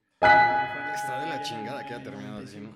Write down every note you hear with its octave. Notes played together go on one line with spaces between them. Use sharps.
D#5 G#5 F#6 B6